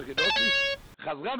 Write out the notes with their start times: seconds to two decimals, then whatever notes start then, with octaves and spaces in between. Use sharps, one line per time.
0.18 C5
0.24 C#5
0.30 A5
0.36 C#5